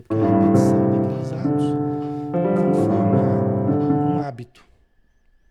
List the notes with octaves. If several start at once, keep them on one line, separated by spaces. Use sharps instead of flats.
A2
G2
G2
A2
C3
D3
F3
G3
F3
D3
A2
G2
A2
C3
D3
D3